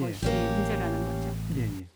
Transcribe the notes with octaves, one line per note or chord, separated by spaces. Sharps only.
A1 A#3 C#4 G4